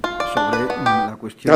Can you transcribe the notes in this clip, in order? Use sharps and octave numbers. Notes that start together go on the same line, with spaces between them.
F4
D5
D4
B4
B3
G4